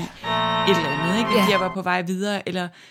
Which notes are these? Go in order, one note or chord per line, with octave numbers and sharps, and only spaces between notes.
A#2 F3 A3 A#5
C3 F3 A3
C6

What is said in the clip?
Ja. et eller andet, ikke? Ja. Fordi jeg var på vej videre, eller